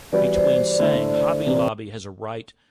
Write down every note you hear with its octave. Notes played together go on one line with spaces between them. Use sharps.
E3 G3 B3 F#4 B4 D5
C5
C5
D3 A3 E4
C3 E3